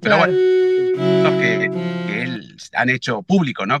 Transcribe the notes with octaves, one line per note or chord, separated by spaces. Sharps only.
F#4
C#3 F#3 E4
F3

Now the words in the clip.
Pero bueno, que, que él han hecho público, ¿no?